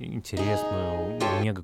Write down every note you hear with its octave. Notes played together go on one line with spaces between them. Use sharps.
D#4 G#4
F4 G4 A4 C#5 G5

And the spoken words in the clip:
интересную, мега